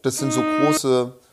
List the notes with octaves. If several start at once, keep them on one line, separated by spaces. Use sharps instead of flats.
D#4